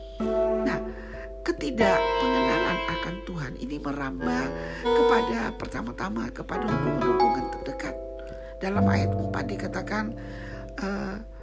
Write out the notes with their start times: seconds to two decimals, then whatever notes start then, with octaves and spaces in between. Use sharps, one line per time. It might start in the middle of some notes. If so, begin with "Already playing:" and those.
0.20 A3 F#4 E5
1.81 E4 A#4 C5 E5
4.20 E2
4.85 B3 A#4
6.55 B3 F#4 G#4
6.68 D#2 C3 C#4 E4 B5
6.83 D3 E5
7.01 E4 F#4 D#6
7.20 G#5
8.75 G2 A#2 A3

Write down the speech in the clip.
Nah, ketidakpengenalan akan Tuhan ini merambah kepada pertama-tama kepada hubungan-hubungan terdekat. Dalam ayat 4 dikatakan uh,